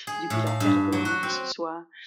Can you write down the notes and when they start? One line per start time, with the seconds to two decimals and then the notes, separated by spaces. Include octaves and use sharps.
0.07 G#4
0.30 A2
0.47 F5
0.60 G2
0.92 F#3
1.05 F#4
1.23 C4